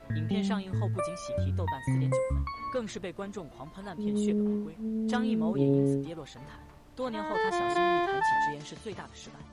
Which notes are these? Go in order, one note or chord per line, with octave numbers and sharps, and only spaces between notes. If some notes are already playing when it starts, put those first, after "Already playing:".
A2
G3
A2
D5
F#2
A#5
C3
C5
C#2
C#6
G#3
A3
C#3
D#4
A4
F4
F4
G4
A5